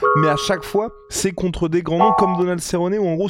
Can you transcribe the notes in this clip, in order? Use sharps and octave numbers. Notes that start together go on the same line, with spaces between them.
G#4 B4 C#6 D#6 F6
B4 E5 F#5 G5 A5 C#6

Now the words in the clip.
mais à chaque fois, c'est contre des grands noms comme Donald Cerrone où en gros